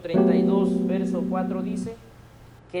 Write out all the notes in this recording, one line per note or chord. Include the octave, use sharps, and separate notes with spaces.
F#3 A3 B3 G4